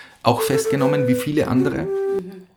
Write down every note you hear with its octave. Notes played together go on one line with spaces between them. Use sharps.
A4
A4
A4
B4
F#4
E4
G4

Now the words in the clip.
auch festgenommen, wie viele andere. Mhm.